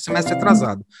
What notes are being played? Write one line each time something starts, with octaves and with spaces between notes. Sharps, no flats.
E3 D5
C3 F5
A3 F5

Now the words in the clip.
semestre atrasado,